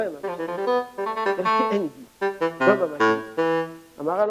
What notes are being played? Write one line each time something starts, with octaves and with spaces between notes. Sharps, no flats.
G3
F3
E3
F3
G3
B3
G3
A3
A3
G3
A3
G3
E3
C3
A2
E3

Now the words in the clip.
היה ממש גיור. אלא כי אין גיור. לא ממש גיור. המהר"ל